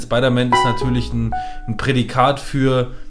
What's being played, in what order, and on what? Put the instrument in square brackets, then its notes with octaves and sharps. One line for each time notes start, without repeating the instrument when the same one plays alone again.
[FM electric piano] F#4 G5 [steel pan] B5
[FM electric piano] B1 [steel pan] G#4
[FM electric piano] F#5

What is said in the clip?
Spider-Man ist natürlich ein, ein Prädikat für,